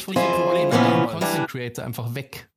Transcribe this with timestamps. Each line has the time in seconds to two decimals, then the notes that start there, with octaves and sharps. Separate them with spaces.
0.16 F2 E4 F4 G#4 C5
0.71 A#2 E3 F3 B3 C#4
1.21 E3 G3 D4